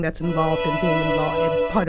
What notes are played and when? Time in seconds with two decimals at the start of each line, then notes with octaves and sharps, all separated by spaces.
0.23 D4 B4 E5